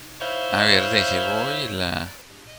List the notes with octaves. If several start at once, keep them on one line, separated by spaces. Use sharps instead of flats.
E4 C5 C#5 E5 F5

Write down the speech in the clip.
A ver, deje, voy la...